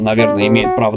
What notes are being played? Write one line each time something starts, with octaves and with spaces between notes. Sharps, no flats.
D4
C3
F#4